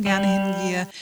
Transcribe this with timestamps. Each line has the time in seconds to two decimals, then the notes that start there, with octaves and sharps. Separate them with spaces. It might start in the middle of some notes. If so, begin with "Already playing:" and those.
0.06 G3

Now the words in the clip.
gerne hingehe,